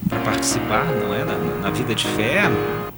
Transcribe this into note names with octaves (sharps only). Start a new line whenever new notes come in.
C2 A#2 C#4 F4
C#4 F4
C2 A#2 D#4
G#4 C5
C2 A#2 G#4 C5
G#1 G#2 D#3 F4 G#4
G#1 G#2 D#3
G#1 G#2 D#3 D#4 F#4
G#1 G#2 D#3 F4 G#4